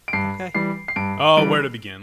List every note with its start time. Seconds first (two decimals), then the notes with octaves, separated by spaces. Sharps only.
0.08 D7
0.13 G2 C7
0.55 E3 G3 C7
0.88 C7
0.96 G2 D7
1.37 E3 G3 D7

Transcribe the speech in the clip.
Okay. Oh, where to begin?